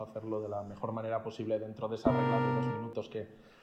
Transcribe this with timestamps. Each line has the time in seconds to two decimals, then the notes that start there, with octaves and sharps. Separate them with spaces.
2.06 C3 B3 D4 A#4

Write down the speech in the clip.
hacerlo de la mejor manera posible dentro de esa regla de dos minutos que